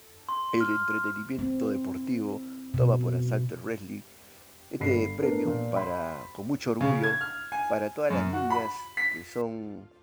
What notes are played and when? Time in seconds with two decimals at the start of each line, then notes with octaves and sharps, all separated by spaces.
0.29 C6
0.61 F6
1.39 C4
2.74 B2
4.80 G1 B5 C7
5.21 B3 D4 A4 A#4
5.44 A#2 F3
5.76 G5 B5 C6
6.81 C#3
7.03 G#6
7.21 F6
7.52 G#5
8.10 F#2
8.33 F#4
8.50 B5
8.97 B6